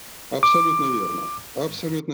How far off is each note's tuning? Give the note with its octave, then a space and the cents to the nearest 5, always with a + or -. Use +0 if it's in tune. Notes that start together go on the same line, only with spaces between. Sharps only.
D6 +15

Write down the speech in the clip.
Абсолютно верно. Абсолютно.